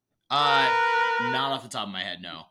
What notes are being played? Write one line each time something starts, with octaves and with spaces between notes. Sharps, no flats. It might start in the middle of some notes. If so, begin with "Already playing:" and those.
A#4 B4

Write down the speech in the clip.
Uh, not off the top of my head, no.